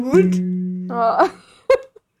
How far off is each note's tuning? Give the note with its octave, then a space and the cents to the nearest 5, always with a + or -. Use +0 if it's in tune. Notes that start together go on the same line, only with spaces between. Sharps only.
F#3 -30